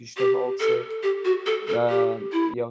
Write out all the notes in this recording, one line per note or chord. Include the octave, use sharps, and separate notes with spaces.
G4
A4
G4
F#4
A4
A4
G4
E4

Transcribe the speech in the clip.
ist der Fall gewesen. Äh, ja,